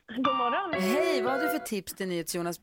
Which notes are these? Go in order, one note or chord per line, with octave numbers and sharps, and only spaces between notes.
A#5 D6
F#4 C#5 E5
B4 F5